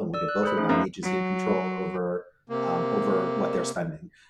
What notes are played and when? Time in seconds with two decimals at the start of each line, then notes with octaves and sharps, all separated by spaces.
0.14 D5 E6
0.29 F#6
0.43 G#4 C5 B5
0.57 A3 C#4 D#4
0.69 F#2 A#4 B4 F5
1.02 F#3
2.49 C3 A#3